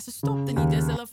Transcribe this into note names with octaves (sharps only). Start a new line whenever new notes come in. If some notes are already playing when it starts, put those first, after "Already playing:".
C#3
D#2